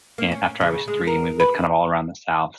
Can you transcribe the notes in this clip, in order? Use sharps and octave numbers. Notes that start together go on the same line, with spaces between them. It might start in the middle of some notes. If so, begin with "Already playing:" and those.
A#3
C#4
C#3
G#3
A#4
B4